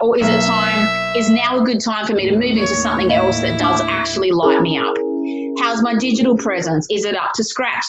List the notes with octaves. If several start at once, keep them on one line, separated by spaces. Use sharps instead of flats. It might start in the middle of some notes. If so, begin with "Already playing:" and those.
B1 A#3 E5
D#2 A2
C#5
E4 D#5 F5
D4 D6
C#4 E4 G#4 A#4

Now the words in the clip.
Or is it time, is now a good time for me to move into something else that does actually light me up? How's my digital presence? Is it up to scratch?